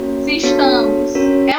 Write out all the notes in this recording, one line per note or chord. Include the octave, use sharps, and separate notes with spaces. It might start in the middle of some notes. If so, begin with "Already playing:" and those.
Already playing: A#3 C#4 F#4 A#4 C#5
B3 D4 F#4 A4 C#5
C#4 F#4 A#4 C#5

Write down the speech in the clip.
Se estamos, é